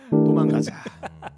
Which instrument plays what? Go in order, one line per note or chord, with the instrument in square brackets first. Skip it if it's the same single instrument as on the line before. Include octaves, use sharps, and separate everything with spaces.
[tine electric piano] D#3 A3 D4 E4 G4 A#4